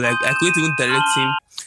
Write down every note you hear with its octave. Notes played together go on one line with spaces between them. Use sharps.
G#5 C6 D#6 G6 D#7
E7
D#7
A5 C6 F6 F#7
G7
F#7
F7